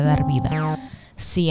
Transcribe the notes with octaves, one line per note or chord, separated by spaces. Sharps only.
C4 C#4
D#3